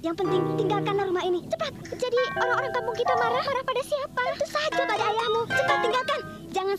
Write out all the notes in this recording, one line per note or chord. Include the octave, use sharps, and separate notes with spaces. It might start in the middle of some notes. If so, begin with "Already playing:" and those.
B2 D#3 G4 D6
C#6 G6 A#6 D7
F#4 E5 G5 G6 G#6 F#7
F5 F#5 G#5 C#6 D6 A#6
E4 F5
A#4 D#5
D#6
C5 F5 G5
F4 G#4 C6 C#6
D#5 G6